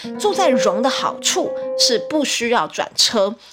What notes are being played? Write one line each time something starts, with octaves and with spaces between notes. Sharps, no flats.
A#3
B3
C4
C4
B3
C4
C#4
C4